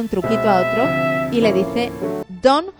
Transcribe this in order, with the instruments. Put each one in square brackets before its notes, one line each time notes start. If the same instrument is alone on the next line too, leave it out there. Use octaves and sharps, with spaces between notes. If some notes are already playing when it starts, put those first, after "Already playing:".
[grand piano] B2 G#3 C4 [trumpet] E5
[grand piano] D2 C3 F3
A2 F3 A#3 C#4 E4
D3 F#3 A3